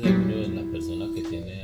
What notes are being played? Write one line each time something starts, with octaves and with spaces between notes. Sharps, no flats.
A#2 F#3 G3 E4